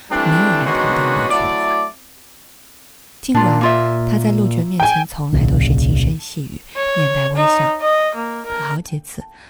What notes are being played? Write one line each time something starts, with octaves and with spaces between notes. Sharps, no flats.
E3 G3 A3 C4 D4
B2 D#3 G#3 C#4 D4 F#4
F#3 A3 E4 D5
A#2 D4 F4
A#3 F4 E5
G5 G#5
D1 B1 A#2 C#3
C#5
D#4
D#5
A#3
A#4